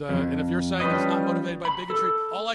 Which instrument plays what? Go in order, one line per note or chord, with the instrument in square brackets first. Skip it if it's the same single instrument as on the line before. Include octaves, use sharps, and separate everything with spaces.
[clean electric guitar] F2
F3 G3 C#4 B4 D#5
B5
A4